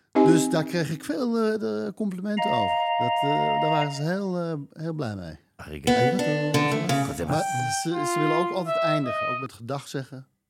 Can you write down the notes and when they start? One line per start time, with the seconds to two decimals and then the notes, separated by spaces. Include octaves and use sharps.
0.15 C4 D#4 G4 D#5 G#5
2.37 D#5 F5 A#5
5.87 B3
6.19 D4
6.54 D3
6.71 A3
6.89 C#3
7.28 G5
7.93 F4
8.66 E5
9.05 D#5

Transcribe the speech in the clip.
Dus daar kreeg ik veel eh, de complimenten over. Dat, eh, daar waren ze heel, heel blij mee. Arigato. Arigato. Kosaimasu. Maar ze, ze willen ook altijd eindigen. Ook met gedag zeggen.